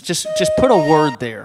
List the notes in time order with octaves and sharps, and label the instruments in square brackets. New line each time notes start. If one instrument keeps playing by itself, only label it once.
[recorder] D#5
[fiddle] A#5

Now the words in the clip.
Just, just put a word there.